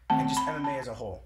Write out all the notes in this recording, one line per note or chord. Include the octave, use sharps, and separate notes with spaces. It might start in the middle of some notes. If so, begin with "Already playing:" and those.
D#3 A3 C4 A5
B5
A5